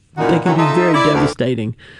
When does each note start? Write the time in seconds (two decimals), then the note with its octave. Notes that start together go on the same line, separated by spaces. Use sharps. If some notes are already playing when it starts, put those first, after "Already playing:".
0.18 F#2 A#2 E3 D#4 F#4
0.45 C3 D#3 E3 F#3
0.58 D#4 F4 A4 D#5 E5
0.94 E4 D5
1.14 D2